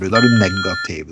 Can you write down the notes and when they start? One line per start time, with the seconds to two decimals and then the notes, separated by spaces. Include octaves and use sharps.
0.15 F6 A6
0.36 F6
0.57 F6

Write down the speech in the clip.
du, da er du negativ.